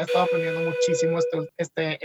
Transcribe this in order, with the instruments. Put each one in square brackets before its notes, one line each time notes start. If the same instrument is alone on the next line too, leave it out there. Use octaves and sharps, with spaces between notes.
[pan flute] B4